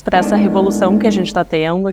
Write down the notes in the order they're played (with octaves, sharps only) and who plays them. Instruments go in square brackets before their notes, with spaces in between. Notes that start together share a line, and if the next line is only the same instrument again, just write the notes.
[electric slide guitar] A2 D#3 G#3 B3 D4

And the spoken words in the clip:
para essa revolução que a gente está tendo,